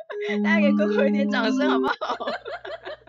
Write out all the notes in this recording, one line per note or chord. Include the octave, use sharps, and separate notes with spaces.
G#4
G#3
G#3
D4
G#4
G#3
D5
C4
C4
G4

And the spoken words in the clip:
大家给 GoGo 一点掌声好不好？